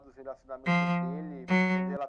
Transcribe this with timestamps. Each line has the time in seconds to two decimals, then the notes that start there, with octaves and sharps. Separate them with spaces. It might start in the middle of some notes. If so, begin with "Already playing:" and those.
0.66 F3
1.48 F#3